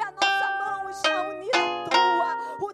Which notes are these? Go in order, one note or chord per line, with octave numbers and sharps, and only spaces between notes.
G4
D#4 D#5
B3 D4 F4 G#4
C4 A#4